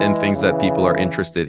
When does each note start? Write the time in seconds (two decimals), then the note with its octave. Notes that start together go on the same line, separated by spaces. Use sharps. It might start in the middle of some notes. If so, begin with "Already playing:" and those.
Already playing: E3 G#3
0.34 C#3 E3